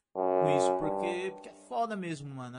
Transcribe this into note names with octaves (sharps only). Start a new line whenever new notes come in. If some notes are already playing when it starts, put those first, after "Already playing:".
F#2
G2